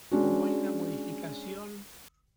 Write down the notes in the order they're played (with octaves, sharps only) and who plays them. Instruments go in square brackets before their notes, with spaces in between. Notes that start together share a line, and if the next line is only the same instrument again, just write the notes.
[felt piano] G#3 C#4 D4 F#4